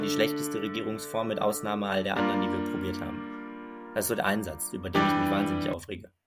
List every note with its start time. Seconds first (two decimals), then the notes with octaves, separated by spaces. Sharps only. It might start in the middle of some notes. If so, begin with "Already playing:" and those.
Already playing: D3 A3 D4
2.16 G3 A#3 D4 F4
4.94 E3 G3 D4 G4 D5